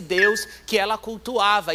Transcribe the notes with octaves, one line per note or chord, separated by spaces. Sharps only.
G#6 A6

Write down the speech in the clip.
Deus que ela cultuava.